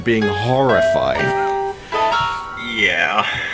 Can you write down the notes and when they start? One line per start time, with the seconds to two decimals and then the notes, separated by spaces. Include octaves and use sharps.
0.22 G#4
0.69 E5 G6
1.15 G4 D5 A#5
1.92 E4 A4 D#5 A5
2.12 A#5 C#6 E6 F6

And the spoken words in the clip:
being horrifying. Yeah.